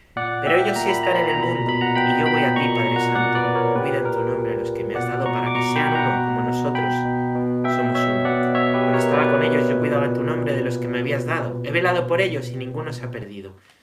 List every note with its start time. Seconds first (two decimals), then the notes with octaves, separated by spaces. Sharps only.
0.16 A#2 D5 F#5
0.46 A#2 E5 G5
0.76 A#2 A#5
0.89 B5
1.03 A#2 A#5
1.15 B5
1.29 A#5
1.36 B2
1.43 B5
1.55 A#5
1.66 B2 B5
1.81 F#5 A#5
1.95 B2 G5 B5
2.26 B2 G5 B5
2.56 A#2 A#5 C#6
2.76 A#5 C#6
2.86 A#2
2.96 F#5 A#5
3.15 A#2 D5 F#5
3.35 B4 D5
3.45 A#2
3.55 A#4 C#5
3.76 A#2 G4 B4
4.05 A#2 A#4
4.35 A#2
4.65 A#2
4.95 B2 D5 F#5
5.25 B2 A#5 C#6
5.46 D6
5.55 B2 A#5 C#6
5.76 G5 B5
5.86 B2
5.95 F#5 A#5
6.15 B2
6.46 B2
6.75 B2 G5 B5
7.05 B2
7.35 B2
7.64 B2 E5 G5
7.95 B2 C#5 E5
8.25 B2 D5 F#5
8.54 B2 C#5 E5
8.74 G4 B4
8.84 B2
8.94 A#4 C#5
9.14 B2 B4 D5
9.44 B2
9.75 A#2
10.04 A#2
10.35 A#2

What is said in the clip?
Pero ellos sí están en el mundo, y yo voy a ti, Padre Santo. Cuida en tu nombre a los que me has dado para que sean uno, como nosotros somos uno. Cuando estaba con ellos yo cuidaba en tu nombre de los que me habías dado. He velado por ellos y ninguno se ha perdido,